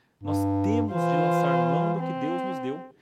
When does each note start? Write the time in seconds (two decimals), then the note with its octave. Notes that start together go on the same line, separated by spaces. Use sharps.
0.23 G2
0.92 E3 F4 C5
1.99 C4